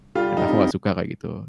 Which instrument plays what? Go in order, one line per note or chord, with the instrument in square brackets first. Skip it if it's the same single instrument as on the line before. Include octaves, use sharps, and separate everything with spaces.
[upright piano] G3 F4
D#4
C3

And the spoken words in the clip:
Dan aku nggak suka kayak gitu.